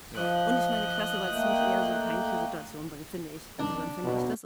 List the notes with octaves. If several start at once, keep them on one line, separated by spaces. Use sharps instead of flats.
F3 D#5 F#6
A3 A#3 G5
D4
B2